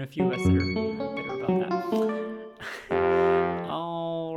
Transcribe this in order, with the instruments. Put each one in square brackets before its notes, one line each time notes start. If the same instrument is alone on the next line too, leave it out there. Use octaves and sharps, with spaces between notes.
[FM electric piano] F#3
C#6
F#2
C#7
A3
C#4
C#6
G4
F#3
F4
A3
D5
[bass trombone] F2 [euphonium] G4